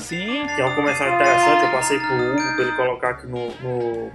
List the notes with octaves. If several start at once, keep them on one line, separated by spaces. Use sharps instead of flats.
A6 C7 F7
D4 D6
A6 C7 F7
D#6
A6 C7 D#7
F4 D#6
A6 C7 D#7
A#5
F6 A6
D#4 A#5
F6 A6
D#6
G6 D7
D#6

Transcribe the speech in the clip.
sim. Que é um comercial interessante, eu passei pro Hugo pra ele colocar aqui no, no,